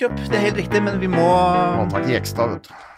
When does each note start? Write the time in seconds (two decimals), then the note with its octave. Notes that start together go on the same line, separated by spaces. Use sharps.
0.10 C#2
0.30 B2 A#3 E4 G#4
0.50 B1
0.71 A#2 G#3 D#4 G#4
0.92 B1
1.13 B2 A#3 C#4 G4
1.32 E2
1.54 D#3 A#3
1.73 G2
1.94 E3 G3 B3 E4
2.15 G1
2.36 G2 E3